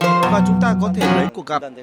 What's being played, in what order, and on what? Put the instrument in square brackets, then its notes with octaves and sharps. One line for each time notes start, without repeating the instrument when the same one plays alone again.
[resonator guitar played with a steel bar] F3 C5
[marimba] F2 F3 F#3 [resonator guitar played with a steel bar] B2
[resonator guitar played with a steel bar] F3 F#3 C#4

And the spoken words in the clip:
và chúng ta có thể lấy cuộc gặp